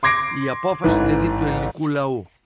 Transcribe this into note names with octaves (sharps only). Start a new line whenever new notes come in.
C6 D6 G#6 A#6 C7 D7
A1 G#2 E3 B4